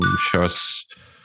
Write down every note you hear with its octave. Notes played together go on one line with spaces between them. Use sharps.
D6 F#6